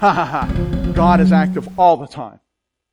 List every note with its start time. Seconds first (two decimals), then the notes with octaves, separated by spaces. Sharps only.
0.42 F3
0.49 F#3
0.56 F3
0.73 F#3
0.84 F3
0.96 F#3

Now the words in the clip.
Ha ha ha. God is active all the time.